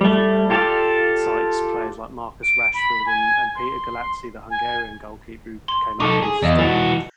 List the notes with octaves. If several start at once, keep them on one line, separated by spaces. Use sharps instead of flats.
G3 A3
F4 G4 A4 D5 F5
D7
B5
G#5
C6
G#5
C6
D#4 A4 C#6 D6
G#4
E2 D5 D#5 F5
E3 F#4 A6